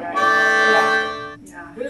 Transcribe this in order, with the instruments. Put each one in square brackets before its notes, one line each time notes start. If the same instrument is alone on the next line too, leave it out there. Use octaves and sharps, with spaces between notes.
[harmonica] A3 D5 G5